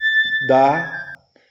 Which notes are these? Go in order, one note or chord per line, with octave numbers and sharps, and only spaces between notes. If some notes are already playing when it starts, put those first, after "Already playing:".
Already playing: A6
A6
G#6
G6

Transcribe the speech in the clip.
da